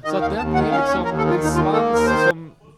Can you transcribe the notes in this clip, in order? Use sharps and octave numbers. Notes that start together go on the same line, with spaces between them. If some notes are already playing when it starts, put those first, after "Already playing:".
D#3 D#5
D#2 F5
D#2 A5
D#3 F#5
C#4 F5
D#2 C#5
D#2 A#4
A4
D#3
F4
D#2
D#4
D#3 F4
A#3 A4
D#2 A#4
D#3 C5